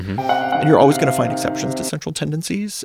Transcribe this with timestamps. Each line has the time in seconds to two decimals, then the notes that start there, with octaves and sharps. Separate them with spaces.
0.18 C3 G5
0.29 F#5
0.41 F5
0.52 D#3 F#5
0.90 C3 F5
1.27 D#3
1.63 C3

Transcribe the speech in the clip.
Mhm. And you're always going to find exceptions to central tendencies.